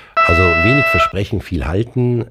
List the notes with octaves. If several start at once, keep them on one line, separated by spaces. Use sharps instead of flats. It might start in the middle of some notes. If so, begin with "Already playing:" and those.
E5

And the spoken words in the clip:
Also wenig versprechen, viel halten.